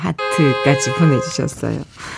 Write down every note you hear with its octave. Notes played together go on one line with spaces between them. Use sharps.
G#4 C5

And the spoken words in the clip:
하트까지 보내주셨어요.